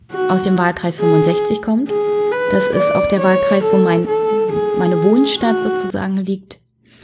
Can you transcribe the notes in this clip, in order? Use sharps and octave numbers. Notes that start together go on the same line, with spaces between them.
F#4
G#4
G#4
B4
D5
C#5
A4
A4
G#4
F#4